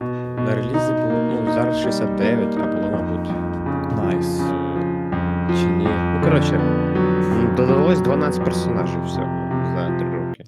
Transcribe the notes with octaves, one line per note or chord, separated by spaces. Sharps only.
B2
B2
D#4
A#3
D#4
G3
A#3
D#4
F2
F2
C#3
F3
C#3
F3
F2
F3
F2
D3
B3
F#3
F2
F#3
B3
F2
C3
C3
C3
F3